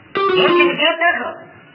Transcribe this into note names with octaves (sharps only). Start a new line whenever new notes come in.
G4
F#4
F4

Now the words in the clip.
ممكن الجهاد تخرج